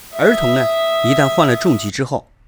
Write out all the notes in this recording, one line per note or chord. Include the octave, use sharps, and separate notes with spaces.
E5 D#6